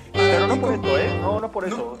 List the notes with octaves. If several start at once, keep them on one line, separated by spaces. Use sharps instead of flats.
G2 G4
F2 G4
G2
F2
G2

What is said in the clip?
pero no por eso, ¿eh? No, no por eso.